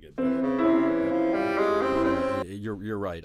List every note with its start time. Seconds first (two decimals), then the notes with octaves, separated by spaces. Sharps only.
0.18 E3 C4
0.42 C#3
0.59 E4
0.65 C3 C#4
0.88 E3
1.11 F3 E4
1.34 G3 F4
1.57 G#3 G4
1.81 C4 C#4
1.94 E4
2.04 C4 C#4